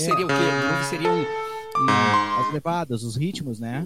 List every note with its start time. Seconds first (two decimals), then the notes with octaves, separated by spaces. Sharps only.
0.11 D#6
0.29 C#3
1.05 A4
1.75 D6
1.88 G#2
2.14 C6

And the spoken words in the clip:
seria o quê? Groove seria um, um. As levadas, os ritmos, né?